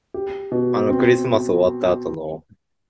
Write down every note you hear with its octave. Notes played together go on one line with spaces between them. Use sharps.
G4
B2
C4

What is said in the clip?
あの、クリスマス終わった後の、